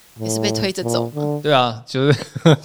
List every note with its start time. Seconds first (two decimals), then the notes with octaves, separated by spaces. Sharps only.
0.19 A2
0.83 A#2
1.14 D3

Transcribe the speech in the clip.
也是被推着走吗？对啊，就是